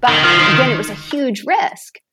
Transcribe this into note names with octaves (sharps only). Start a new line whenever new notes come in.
D#3
F3
D#3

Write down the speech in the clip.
But again, it was a huge risk